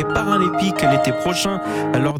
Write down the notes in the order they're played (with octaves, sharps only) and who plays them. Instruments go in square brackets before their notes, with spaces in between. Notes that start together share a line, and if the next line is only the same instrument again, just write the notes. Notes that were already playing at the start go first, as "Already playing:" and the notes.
Already playing: [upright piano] G#2 D#3 G#3 D#6
F6
D#6
F5
D#5
F5
D#5
G#2 D#3 G#3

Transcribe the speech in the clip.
et paralympique l'été prochain lors